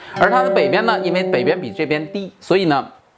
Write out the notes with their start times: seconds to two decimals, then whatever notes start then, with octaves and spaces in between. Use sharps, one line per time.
0.16 F#3 G3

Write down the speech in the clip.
而它的北边呢，因为北边比这边低，所以呢，